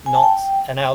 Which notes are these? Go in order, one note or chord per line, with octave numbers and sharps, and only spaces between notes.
G#5
A5
G5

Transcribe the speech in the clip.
not and our